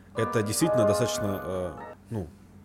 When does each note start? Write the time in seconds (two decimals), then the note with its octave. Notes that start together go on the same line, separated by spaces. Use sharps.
0.15 A#3 B3 D5
0.60 D4 F4 G#4 D#5
0.82 F4
1.01 F#5
1.77 A4 A#5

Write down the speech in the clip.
это действительно достаточно, э, ну,